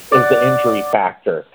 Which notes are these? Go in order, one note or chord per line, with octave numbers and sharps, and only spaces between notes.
D5 F#5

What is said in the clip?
is the injury factor.